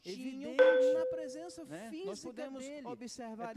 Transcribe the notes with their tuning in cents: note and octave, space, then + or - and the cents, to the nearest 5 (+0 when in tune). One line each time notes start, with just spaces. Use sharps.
C5 -40